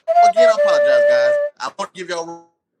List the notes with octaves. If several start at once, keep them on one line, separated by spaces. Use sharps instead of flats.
E5
F5
E5
D5